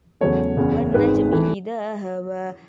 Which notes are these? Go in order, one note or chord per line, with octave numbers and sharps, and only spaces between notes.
E2 C#3 F#3 A3 C#5
F#1 E2 C#3
G#1 G#2 D#3 G#3 B4
E3 A3